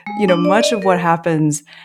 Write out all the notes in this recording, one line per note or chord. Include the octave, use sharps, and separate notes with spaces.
G#3
D4
D5
D#5
A#4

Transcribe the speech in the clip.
you know much of what happens.